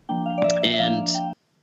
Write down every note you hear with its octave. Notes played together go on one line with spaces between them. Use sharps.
F3 A#3 D4 G5
F5
D5
E5
E5
E5
F3 A#3 D4 F5
G5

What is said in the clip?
and